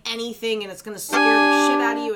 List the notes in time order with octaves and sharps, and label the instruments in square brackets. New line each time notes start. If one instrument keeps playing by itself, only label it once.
[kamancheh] D4 [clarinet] G4 [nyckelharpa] G#5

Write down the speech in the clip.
anything and it's going to scare the shit out of you